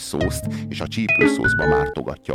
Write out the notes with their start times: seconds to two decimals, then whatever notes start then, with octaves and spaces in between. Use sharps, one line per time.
0.21 D2 A2 C3 D#5
0.42 G#2 D3 A3
1.09 E5 D#7
1.21 A3 C#4 D4 G#4 B6
1.44 G1 A2 C3 F#6
1.62 C#2 D3 A4 G#5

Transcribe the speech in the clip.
szószt, és a csípős szószba mártogatja